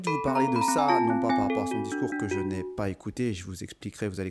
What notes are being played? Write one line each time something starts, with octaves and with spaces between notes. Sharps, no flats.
A4 B5
C4
A#5
A4
B5
A#5
C4
G#5
F4 A5
C4
C4 G#5
A4
F#4
D4
D4
F#4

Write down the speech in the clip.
de vous parler de ça, non pas par rapport à son discours que je n'ai pas écouté, je vous expliquerai, vous allez